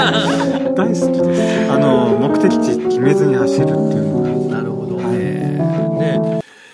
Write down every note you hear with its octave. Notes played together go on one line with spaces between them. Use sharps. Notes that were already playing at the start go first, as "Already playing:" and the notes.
Already playing: F2 E3 G#3
C#4
C#4
C4
C4
F3
C4
F3
A3
A3
A3
G#4
G#4
D#4
A#3
F#4
F#4
G3
G3
C#4
D#3
C#4
D#3
B2
G3
G3
B2
F#3
F#3
D3
D3
E3
A3
E3
A3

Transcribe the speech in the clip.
大好きです。あの、目的地決めずに走るっていうのが。ーなるほど。はいえーね